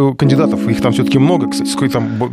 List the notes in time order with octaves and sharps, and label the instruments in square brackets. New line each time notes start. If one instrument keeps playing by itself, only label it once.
[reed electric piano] G#3 B3 E4 [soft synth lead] C#4